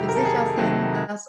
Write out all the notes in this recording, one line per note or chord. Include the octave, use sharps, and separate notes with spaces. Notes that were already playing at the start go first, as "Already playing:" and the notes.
Already playing: F2 C3 D#3 F#3 G4
A#4
A4
G#4
C3 D#3 F#3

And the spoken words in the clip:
wir sicher sind, dass